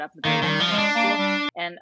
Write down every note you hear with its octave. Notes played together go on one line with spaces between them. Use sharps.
D#3 A#3
D#3 F3
G3
F3
G#3
D4
A#3
G3